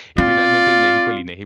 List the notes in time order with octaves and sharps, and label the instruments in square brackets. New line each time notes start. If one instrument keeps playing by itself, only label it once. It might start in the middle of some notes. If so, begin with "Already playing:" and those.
[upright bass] C4 [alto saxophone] F4 [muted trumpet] D5